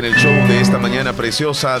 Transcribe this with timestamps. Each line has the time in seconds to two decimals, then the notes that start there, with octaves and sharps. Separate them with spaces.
0.13 B2 G3 A6 E7